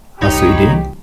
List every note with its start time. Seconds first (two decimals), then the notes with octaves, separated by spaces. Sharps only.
0.21 C2 D#4 G4 C#5 B5